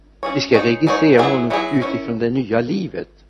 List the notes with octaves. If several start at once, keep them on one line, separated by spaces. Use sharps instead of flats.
C#4 G#4 C#5
G#3 D#4 G#4 C#5
G#3 D#4 G#4 C#5
F#3 B3 E4 G#4
F#3 B3 E4 G#4
C#4 E4 A#4 C#5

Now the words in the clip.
Vi ska registrera honom utifrån det nya livet